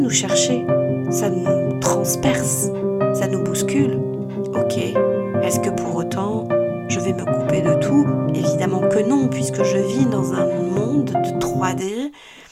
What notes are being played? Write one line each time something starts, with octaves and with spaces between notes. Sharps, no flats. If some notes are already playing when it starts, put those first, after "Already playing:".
Already playing: C3 F3
C3
F3 D5
F3
C3 D5
C3
F3
F3
C3 D5
C3
F3 C5
F3
C3 D5
C3
G3
G3
C3 D#5
C3
G3
G3
C3
C3
G3
G3
A#2 D5
A#2
G3 C5
G3
A#2 D5
A#2
F3
F3
A#2
A#2
F3 D5
F3
A#2
A#2
C3 D#5
D#3 D5
C3 D5
G3
C3
D#3
C3 D5
G3
G3 D5
G3
C3
C3
G3 C5
G3
C3
C3
F3 D5
F3
C3
C3
F3 F5
F3
C3